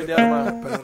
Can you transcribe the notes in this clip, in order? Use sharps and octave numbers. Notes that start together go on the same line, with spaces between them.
A#3